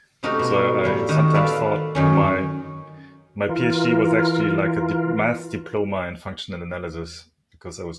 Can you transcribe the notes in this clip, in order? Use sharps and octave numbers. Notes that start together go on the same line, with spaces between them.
C3 A3 D#4 F#4 G4 A#4
B2
A2 G3 F5
D#3 F#4
A4 B4 D5 F5 A5
F#2 D#3 C#4
E3 F4 A#4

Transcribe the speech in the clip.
So I, I sometimes thought my my PhD was actually like a di- math diploma in functional analysis because I was